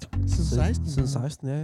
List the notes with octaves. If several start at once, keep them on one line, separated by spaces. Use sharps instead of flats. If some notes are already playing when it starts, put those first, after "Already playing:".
F#1
C2 A#2
E2 B2
C#3